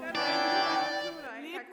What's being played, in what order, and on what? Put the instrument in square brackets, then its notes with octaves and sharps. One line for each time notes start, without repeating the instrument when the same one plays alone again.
[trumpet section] B3 C#4 D4 [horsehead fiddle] E4 G5 [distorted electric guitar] D5